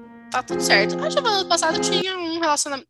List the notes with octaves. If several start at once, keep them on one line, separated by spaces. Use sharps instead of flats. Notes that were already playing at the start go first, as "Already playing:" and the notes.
Already playing: A#3
F3 C4 G#4
F3 C4 G#4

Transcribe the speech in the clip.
tá tudo certo. A Giovana do passado tinha um relacionamento.